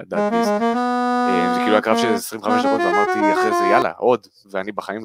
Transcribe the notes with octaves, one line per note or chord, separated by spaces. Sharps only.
G#3
A#3
G#3
A#3
B3
A#3
B3
C#4
F4
G#4
F#4
D#4
F#4
F4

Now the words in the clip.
הדאדליס. אה, זה כאילו היה קרב של 25 דקות ואמרתי אחרי זה יאללה עוד, ואני בחיים